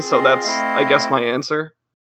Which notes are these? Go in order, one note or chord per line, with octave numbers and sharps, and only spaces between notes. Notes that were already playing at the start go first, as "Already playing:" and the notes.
Already playing: C4 F4 G#4
D#5 F5
A3 C4 E4 D#5 F5